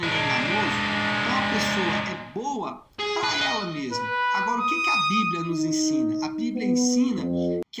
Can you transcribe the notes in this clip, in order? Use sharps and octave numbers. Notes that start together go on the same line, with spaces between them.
G#3 D4
G#4
B4
D#5
B4
D#6
D#4
B3
F2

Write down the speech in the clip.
ele é enganoso? Então a pessoa é boa para ela mesma. Agora o que, que a Bíblia nos ensina? A Bíblia ensina que